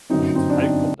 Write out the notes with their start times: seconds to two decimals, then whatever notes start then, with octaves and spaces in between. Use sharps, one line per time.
0.10 G1 F#2 F#3 C4 D#4
0.35 C4 D#4
0.50 D4
0.60 C4 D#4